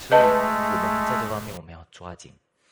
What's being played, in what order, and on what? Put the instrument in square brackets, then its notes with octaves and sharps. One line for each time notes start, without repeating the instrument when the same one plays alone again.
[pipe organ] G#3 A3 [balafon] B4 D#5 A5